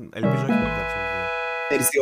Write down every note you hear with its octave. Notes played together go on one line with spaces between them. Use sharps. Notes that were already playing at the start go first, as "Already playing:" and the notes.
C3 D#3 G3 C#4 E5
G#3 A#3 B4 E5 G#5
A1 C6